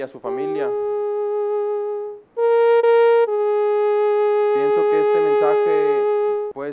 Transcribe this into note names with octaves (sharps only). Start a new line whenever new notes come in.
G4
G#4
A#4
A#4
G#4